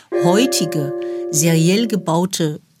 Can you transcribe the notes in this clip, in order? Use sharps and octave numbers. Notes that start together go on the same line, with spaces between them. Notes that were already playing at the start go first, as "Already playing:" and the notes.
F4 G4 C#5 D5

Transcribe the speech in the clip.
Heutige seriell gebaute